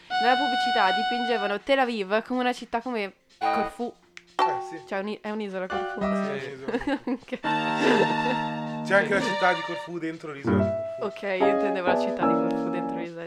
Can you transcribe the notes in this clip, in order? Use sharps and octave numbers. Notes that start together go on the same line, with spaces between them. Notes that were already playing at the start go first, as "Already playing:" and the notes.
F#5
A2 D#5 F#5 G5
F#4 G5 A5
F#4 D5 F5 G5 F#6
G3 D#5 E5 D6
D#3 A#3 D#4 A5 A#5
D5 A#5
G2 A#2
E5
C#4 G#4 D#5 F5 G#5
B3 G#4 D5 E5 G#5 A5
E3 A#3 C#4 D5 G#5 E6